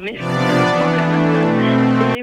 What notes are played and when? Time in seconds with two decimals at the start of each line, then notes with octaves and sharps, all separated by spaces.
0.15 C3 F3 B3 D4 D5
0.57 E3 B3 D4
1.00 E3 A3 D4
1.42 B2 A3 C4